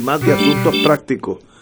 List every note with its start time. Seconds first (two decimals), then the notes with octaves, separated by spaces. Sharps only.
0.21 B2 G3
0.39 A3 D4 G4
0.56 B2
0.73 A3 D4 G4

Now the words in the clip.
más de asuntos prácticos